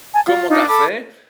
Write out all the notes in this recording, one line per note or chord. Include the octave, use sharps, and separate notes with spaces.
G#5 A5
F4
D4 D#4 F4 D#5
A4 B5 D6